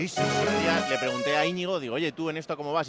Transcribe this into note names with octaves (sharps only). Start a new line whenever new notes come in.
F#2 C#3 G#3 D#5 F#5
E5 G#5
D#5 F#5
C#5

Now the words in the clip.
Sí, sí, El otro sí. día le pregunté a Íñigo, digo, oye, ¿tú en esto cómo vas?